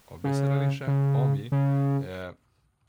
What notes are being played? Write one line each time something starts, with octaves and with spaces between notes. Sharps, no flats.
C#3
C#3
C#3